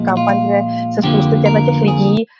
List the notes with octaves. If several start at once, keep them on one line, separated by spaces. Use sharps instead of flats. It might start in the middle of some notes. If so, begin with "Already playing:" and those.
Already playing: A#2 F3 G#3
F4
F2 D3 F3 A#3 G4
A#4
G#4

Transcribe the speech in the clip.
kampaň, kde se spoustu těchto těch lidí